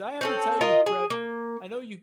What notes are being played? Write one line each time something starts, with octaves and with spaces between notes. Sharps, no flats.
C4 C#4 A4
F4 A#4 D#5
G#4
A#3